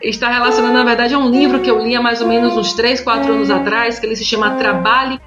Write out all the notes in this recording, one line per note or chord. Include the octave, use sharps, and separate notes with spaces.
A4
F#4
F4
C#4
C4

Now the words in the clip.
está relacionada na verdade a um livro que eu li há mais ou menos uns 3, 4 anos atrás, que ele se chama Trabalhe